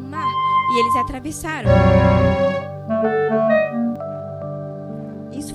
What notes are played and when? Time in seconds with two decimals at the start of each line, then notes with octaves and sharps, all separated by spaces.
0.15 C6
1.65 A#1 F2 C3 F#3 G3 C#5
2.88 A3
3.03 A4
3.30 A3
3.49 D#5
3.70 A#3